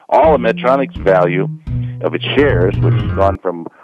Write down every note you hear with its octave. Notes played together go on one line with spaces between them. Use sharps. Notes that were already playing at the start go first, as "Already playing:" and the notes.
F3
D#3
B2
A#2
B2
C#3
B2
A#2
G#2
F#2
F2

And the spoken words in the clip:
All of Medtronic's value of its shares, which has gone from